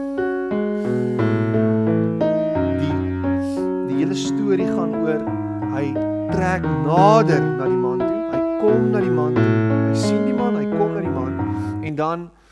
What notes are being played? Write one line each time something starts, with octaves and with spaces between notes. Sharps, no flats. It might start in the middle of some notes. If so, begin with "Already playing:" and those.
Already playing: C#4
F#4
G#3
B2
A2
A3
E3
D#4
F#2
F#2
C#4
F#3
C#3
C#3
A3
E4
G#2
G#2
D#4
E2
D#3
D#3
F#4
F#3
E4
E4
B2
B2
A2
C#4
G#3
G#3
E3
F#2
G#2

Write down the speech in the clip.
Die die hele storie gaan oor hy trek nader na die man toe. Hy kom na die man toe. Hy sien die man, hy kom na die man en dan